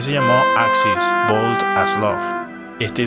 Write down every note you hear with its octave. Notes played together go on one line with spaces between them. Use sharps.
C5
C5
F4
G4
F4